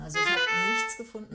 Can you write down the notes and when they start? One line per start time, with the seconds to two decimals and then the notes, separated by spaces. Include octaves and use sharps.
0.15 G#4
0.26 F4
0.36 B4
0.47 A4